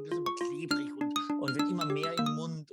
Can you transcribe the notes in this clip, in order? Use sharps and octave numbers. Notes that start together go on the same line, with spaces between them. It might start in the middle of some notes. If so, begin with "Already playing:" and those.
Already playing: G#4
F4
C#6
F4
D4 F6
D4
D#6
D4
F6
D4 E6
E6
G4
E6
A#3 E6
D#6